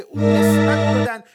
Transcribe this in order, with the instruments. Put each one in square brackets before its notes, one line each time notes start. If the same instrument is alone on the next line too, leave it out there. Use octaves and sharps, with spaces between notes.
[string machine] G#2 A#4 D5 E5 A5 A#6